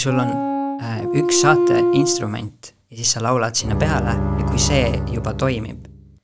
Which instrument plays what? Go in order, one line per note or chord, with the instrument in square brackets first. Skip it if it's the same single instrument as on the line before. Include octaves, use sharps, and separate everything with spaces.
[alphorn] C#4
F4
[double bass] C#2 G2